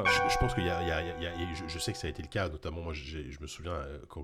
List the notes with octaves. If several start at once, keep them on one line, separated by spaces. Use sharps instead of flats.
B4 F#5 G5 C#6